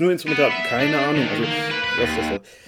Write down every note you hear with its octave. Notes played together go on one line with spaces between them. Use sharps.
B3
E5
D4
D#3
A#3
B4
B4
D#2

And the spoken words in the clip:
nur instrumental. Keine Ahnung, also was das soll.